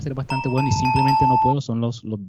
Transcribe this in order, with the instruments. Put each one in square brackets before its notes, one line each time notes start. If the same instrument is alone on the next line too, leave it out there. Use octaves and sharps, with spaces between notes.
[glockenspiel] A#5
A5
A5
A#5
A5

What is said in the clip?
ser bastante bueno y simplemente no puedo, son los